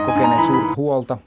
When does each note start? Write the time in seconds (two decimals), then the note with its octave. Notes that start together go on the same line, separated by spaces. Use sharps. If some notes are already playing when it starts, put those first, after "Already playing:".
Already playing: G#2 D#5
0.08 G#5
0.15 G#2
0.24 A#5
0.38 E3 B5
0.54 B5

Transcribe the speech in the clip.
kokeneet suurta huolta